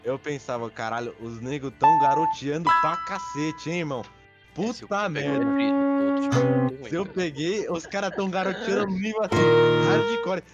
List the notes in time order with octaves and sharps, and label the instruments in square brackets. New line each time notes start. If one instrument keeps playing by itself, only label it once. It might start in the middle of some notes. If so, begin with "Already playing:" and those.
[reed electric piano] A5
[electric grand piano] B5 E6 G#6
[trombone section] C#4
[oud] C3 B3
[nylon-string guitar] A#2 D#3 [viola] A#4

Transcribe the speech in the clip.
eu pensava, caralho, os negros tão garoteando pra cacete, hein, irmão? É, Puta merda. É triste, outro é muito ruim. Se eu né? peguei, os caras tão garoteando no nível assim, hardcore.